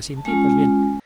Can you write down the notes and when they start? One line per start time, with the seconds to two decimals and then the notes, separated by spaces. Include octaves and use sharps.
0.17 A5
0.25 G#3 C#4 F4 G#5